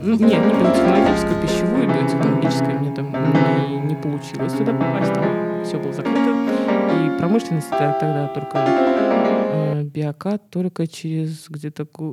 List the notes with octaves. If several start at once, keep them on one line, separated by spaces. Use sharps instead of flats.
G#3 C4
G3 A#3
G#3 C4
A#3 C#4
C4 E4
C#4 F4
E4 G4
C#4 F4
F3 G#3
F3 G#3
C#3 F3
C3 E3
C#3
C#3
C3 E3
C3 E3
C#3
C3
C#3
C3 E3
C#3
C3
C#3
C3
C3 E3
E3 G3
F3 G#3
A#3 C#4
A#3 C#4
G#3 C4
G3 A#3
C#4 F4
E4 G4
E4 G4
C#4 F4
C4 E4
C4 E4
G#3 C4
G3 A#3
G#3 C4